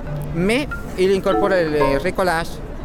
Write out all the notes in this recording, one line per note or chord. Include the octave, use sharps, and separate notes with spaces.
D3
F6
D#4 E4 A4 F#5
G#4 C5 D5 A#5 C6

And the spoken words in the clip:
mais il incorpore le recollage